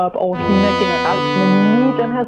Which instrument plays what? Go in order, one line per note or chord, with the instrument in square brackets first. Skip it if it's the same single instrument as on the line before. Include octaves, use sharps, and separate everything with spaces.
[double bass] F2 [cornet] B3
[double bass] D3 D4